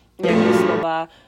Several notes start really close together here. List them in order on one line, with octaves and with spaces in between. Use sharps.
F3 A3 A#2 G2 F#3